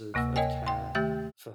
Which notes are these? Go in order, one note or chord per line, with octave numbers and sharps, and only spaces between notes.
D2 C3 A#3 F#5 E6
A#4 C#5 D#5 G5 G#5
G5 C6
D#3 A3 G4 E5 G6